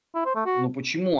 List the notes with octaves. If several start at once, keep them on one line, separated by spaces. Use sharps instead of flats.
E4
C5
A3
F#4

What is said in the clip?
Ну почему?